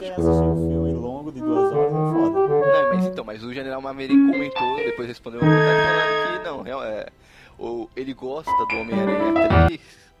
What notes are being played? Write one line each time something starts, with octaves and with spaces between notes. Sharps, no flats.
E2
E2
D#4
G4
D3
D#3
E4
G4
D3
C#5
F#3
C#4
C5
A5
A#4
D#3 A3 D#4 G#6
B5
D7
G3
D4
E4
E5
E2